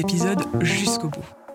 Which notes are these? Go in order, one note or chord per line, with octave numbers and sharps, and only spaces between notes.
G3
A#3
D4
A#2
G3
A#3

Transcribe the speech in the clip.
épisode jusqu'au bout.